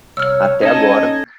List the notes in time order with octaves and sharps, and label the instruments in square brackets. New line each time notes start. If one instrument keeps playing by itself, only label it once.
[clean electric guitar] C2 [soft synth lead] C#5 [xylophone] E6 F6
[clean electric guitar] C#4 D#4 A4 [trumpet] D#5 [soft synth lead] G#6